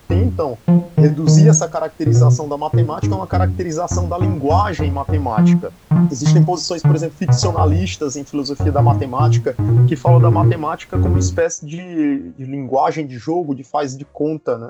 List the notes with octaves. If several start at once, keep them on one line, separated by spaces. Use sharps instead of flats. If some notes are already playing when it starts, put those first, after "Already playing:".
F#2
F3
D#3
D#3
A#2
B2
A#2
G#2
F#2
F2
G#2
F#2
F2
F#2
F3
D#3
F3
D#3
D3
B2
G#2
F#2
F#2
A#2
G#2
A#2
G#2
A#2
B2
B2
A#2
G#2
A#2
F#2
F2
F#2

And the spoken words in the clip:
tentam reduzir essa caracterização da matemática a uma caracterização da linguagem matemática. Existem posições, por exemplo, ficcionalistas em filosofia da matemática, que falam da matemática como uma espécie de, de linguagem de jogo, de faz de conta, né?